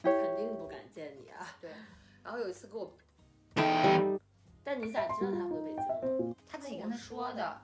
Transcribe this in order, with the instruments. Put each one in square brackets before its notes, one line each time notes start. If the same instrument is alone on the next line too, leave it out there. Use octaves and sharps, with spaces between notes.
[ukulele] E4 G4 C#5
[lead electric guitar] E2 G5 [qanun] D#4 A4 E5
[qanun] G3
[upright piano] D7
E5
C6
G3
F4
D#4
G5
E5
C4
A#2